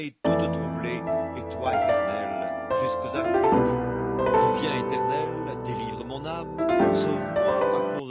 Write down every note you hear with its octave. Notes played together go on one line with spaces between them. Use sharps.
F2 E3 A3 D5
E5
G5
F5
E5
D5
C5
E4
F4
G4
A4
C2 B2 G3 B4
C5
B4
A4
E4
F4
G2 F3 A3 G4
D5
C5
B4